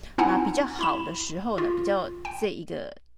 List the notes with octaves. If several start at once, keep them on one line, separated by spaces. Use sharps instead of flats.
C4 D#4 E4 F#5 G#5 A#5
E4 B5 E7
F4
G5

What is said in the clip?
那比较好的时候呢，比较这一个